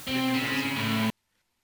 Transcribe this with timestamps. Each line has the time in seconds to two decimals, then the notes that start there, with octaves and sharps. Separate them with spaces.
0.07 C4
0.34 C#3
0.77 A2